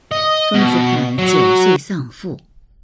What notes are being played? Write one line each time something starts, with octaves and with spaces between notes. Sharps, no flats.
D#5
B2
F#3